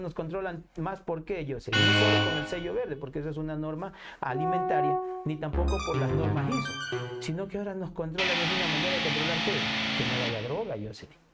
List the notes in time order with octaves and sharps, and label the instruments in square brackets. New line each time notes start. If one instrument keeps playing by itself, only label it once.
[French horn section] G#2 [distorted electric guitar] C4 F#4 [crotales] F#6 F#7
[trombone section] F#4
[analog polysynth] C#2
D#6
D6
C3
G1
G#2
C#3
D6
G6
F#6
B2
[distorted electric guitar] A2 C#3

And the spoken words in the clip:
nos controlan más por qué, yo sé, y no solo con el sello verde, porque esa es una norma alimentaria, ni tampoco por las normas ISO, sino que ahora nos controlan, es una manera de controlar qué, que no vaya droga, sé.